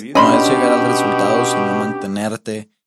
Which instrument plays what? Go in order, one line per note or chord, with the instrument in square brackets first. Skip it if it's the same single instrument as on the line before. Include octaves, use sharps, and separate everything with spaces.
[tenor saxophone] B2 [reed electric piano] C#4 D4 [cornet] G4 [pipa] D#5 B5 C6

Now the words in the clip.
de. No es llegar al resultado, sino mantenerte